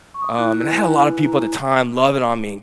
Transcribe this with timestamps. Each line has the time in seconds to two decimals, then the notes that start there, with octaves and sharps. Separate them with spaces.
0.14 C#6
0.22 D#6
0.30 E6
0.38 E4 F#6
0.49 F#6
0.59 B4 E6
0.70 G#5
0.81 E4 G#5
1.03 B4
1.25 E4 A#5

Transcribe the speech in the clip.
Um, and I had a lot of people at the time loving on me and